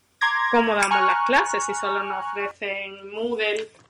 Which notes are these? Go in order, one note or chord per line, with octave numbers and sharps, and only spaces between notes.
A#5 C6 D6 G#6 A#6
G#5 A#5 C#6 F6 F#6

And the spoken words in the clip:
¿cómo damos las clases si solo nos ofrecen Moodle